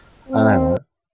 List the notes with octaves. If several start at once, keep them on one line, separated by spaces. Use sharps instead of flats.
C4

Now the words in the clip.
Ah ouais.